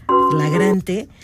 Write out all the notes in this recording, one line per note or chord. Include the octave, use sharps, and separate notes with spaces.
C#4 F#4 B4 C6
E4 G#4 C5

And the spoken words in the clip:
flagrante